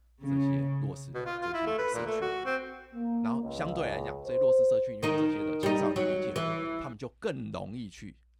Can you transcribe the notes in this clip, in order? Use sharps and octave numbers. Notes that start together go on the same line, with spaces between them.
C#3
B2
F4
F4
E4
A3
B4
A#2
A3
F#4
C4
A#3
C#2
C5
D#3 D#4
G3 D#4
F#3
E3